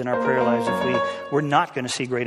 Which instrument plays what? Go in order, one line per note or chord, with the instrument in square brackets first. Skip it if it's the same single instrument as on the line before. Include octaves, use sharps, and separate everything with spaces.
[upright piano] A#3 C5
A#4
A#3 C5
F#2 C#5
C#5
C#5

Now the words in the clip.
in our prayer lives if we, we're not going to see great